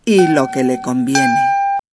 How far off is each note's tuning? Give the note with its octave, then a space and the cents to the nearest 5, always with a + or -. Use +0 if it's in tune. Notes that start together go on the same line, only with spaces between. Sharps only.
G5 -45
G5 +25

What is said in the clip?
y lo que le conviene.